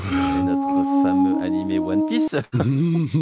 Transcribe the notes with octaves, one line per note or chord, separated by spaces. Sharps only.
C#4
D#4